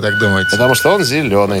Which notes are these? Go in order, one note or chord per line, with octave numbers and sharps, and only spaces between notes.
F#6